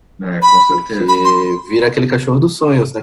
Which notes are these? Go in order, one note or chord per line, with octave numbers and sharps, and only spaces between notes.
B5
B5
C6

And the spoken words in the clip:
É, com certeza. Porque vira aquele cachorro dos sonhos, né?